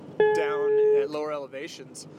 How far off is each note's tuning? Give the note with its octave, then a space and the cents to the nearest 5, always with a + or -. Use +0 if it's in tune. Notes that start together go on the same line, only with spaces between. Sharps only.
G#4 +40